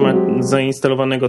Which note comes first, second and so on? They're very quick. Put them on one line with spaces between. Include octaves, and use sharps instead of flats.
G#3 F#3 C4 F#4 G4